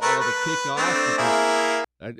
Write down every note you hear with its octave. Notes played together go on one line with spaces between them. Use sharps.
A3 A#4 B4
B4
A3 C4 D4
A#3 E4 G#4